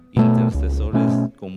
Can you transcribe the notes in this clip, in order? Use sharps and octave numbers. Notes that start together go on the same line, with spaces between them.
B2 A3
C#2
B2 A3 C#4